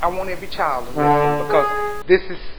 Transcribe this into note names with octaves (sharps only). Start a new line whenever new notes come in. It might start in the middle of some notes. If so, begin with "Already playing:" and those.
D3
G#4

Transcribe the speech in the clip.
I want every child to listen because this is